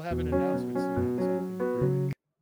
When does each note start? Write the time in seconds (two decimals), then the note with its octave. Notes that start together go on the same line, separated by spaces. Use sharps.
0.11 E2 B2
0.32 F#3 C#4
0.53 B2
0.75 F#3 C#4
0.96 F#2 B2
1.18 F#3 C#4
1.39 F#3
1.60 B3 F#4
1.81 C#3 F#3